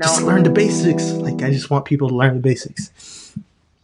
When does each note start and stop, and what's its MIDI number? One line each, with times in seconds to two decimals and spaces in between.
0.12 1.61 52
0.12 1.61 55
0.12 1.61 59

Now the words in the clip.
just learn the basics. Like I just want people to learn the basics.